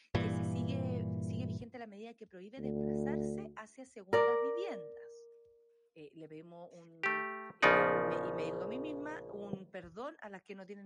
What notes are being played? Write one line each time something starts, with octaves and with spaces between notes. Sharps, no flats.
G2 A#2 E3
D2
A#4 D5
A3 G4
A#1 C#3 F3 B3 D#4 D5